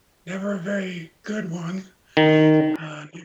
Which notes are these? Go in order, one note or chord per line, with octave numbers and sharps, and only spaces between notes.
D#3